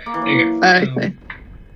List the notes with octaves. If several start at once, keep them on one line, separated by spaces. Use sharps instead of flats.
A#3
E3
F#3